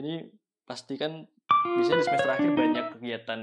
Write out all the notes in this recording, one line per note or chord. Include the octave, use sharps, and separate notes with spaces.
D6
F4
B4
F5
C#5
D4
D#4
E5